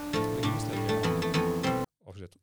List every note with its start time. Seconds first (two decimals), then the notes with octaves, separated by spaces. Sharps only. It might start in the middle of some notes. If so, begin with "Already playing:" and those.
Already playing: D4
0.13 A2 F3 A3
0.43 A2 G3 D4
0.73 A2 G3
0.89 A3
1.03 F2 E3 A3 B3
1.22 A3
1.34 F2 E3 A3 B3
1.63 B2 G3 C4